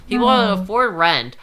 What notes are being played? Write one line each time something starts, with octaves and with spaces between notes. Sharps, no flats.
B3
A3
G3
F#3